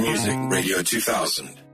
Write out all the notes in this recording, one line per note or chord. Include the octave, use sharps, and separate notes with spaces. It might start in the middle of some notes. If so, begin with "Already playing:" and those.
D#3
G#3
A#2
G#2
C3